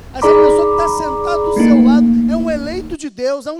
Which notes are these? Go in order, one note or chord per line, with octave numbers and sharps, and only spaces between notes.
D#4 G#4 D5 A#5 B5 D6
A3 A#3 D#4